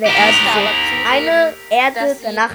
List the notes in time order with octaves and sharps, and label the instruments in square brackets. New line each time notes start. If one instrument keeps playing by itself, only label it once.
[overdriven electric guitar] G4 A#4